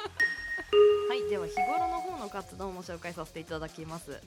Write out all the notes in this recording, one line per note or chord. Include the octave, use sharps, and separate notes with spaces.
A#6
G#4
F#5